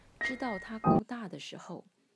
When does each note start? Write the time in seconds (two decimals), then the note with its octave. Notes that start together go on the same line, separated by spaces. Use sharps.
0.21 A#6 C7
0.84 D1 A#1 G#2 F#3 G5 D#6